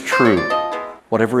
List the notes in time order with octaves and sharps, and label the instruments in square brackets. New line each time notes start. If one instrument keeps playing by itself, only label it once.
[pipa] C5
C#5
D5
F3 D#5
G#3 B3 E4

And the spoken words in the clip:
true, whatever